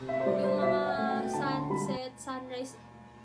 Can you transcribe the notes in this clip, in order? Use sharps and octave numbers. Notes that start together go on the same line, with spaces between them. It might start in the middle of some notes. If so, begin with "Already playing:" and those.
Already playing: C3
E5
C5
G3 D5
C5
B2 E5
F#5
A3
G5
D3 A5
C6
G3 B5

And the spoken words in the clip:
yung mga sunset, sunrise,